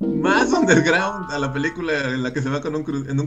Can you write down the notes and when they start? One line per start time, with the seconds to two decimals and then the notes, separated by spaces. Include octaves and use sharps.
0.01 G3 G#3 B3 C4 E4 A#4
0.23 C#4 D4 E4 F#4 G#4 D5
0.55 G4 E5 F5 A#5
0.98 A5 C#6 D#6 E6 F#6